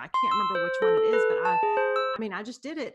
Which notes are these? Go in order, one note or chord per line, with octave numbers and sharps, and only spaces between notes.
C6
E6
C5
A4
A4
B4
A5
G#4
C5
E6